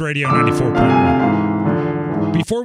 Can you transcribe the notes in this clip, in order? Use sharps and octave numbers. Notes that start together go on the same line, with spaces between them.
D6
F2 D3 F3 E6
D2 C3 F3 F5
G#5
F5
G#2 E3 F5
E2 D3 F3
G#2 E3